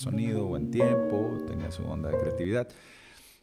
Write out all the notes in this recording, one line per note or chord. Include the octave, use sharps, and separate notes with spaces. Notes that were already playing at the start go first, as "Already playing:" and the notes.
Already playing: C3
C#4
F4
A#3
A#3 C#5
D#4
G4
F2
F2
F2
A#2 C5